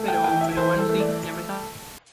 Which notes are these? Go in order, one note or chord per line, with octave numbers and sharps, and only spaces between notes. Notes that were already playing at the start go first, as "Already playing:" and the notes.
Already playing: A3
G5
E3 G5
E5
E3 C5
A4
A3
D5